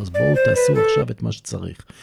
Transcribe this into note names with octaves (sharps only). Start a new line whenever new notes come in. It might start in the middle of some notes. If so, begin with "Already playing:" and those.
D5
C5
B4
A4